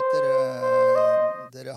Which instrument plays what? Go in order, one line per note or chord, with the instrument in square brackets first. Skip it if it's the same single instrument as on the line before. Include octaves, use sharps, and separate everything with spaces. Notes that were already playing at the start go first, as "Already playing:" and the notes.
Already playing: [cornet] C5
C5
D#5